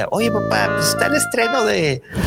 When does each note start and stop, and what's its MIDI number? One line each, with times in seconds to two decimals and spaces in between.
0.20 1.24 33
0.20 1.20 74
0.65 0.91 56
0.97 1.29 77
1.41 1.68 65
1.41 1.67 77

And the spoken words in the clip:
Oye, papá, pues está el estreno de